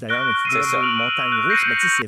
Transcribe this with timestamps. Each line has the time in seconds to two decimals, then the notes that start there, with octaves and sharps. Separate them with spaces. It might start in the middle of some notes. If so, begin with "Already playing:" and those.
0.09 C#6 F6 F#6 A#6 D7 G7
0.45 E6 C7 D#7
0.81 F6 D7 F7 F#7
1.32 F#6
1.49 G6 A#6 C7 C#7 D#7
1.67 G6